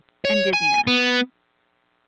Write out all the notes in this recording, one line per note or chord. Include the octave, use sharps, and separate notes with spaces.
C#5
G#5
B3